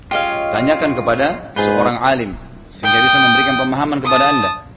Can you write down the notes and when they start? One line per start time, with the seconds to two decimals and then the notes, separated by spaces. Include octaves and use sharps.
0.11 G#3 C#4 F4 G4 D#5 F5
1.56 G#2 D#4 F4 G#4 B4
2.84 G5 D#6
4.05 A5 D#6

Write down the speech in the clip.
Tanyakan kepada seorang alim sehingga bisa memberikan pemahaman kepada anda.